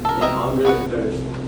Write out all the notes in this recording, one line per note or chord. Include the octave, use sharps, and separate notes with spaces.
A4 A#4
D#3 G#4 A#4 D#5 E5
B3 F#4 A4 F#5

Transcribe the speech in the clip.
in hunger and thirst,